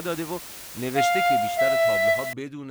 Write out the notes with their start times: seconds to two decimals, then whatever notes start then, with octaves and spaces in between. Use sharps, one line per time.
0.95 F5
1.57 E5